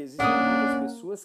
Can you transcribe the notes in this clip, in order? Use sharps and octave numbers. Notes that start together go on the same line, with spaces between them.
A#3 C#4 D4 F#5 D#6